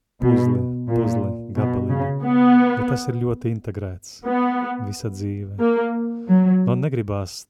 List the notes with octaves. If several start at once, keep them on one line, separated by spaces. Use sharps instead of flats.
B2
A#2
B2
C#3
B3
B3
A#3
F#3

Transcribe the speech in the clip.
puzli, puzli gabaliņi, jo tas ir ļoti integrēts visa dzīve. Man negribās